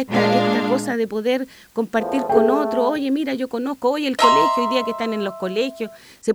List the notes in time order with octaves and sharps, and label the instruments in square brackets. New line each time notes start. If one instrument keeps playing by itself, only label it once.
[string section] A#2 G#3 D4 F5
[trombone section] E2 A2 F3
[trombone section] A3 [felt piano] G#4 A4 G5
[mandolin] D#5 E5 A#5 C6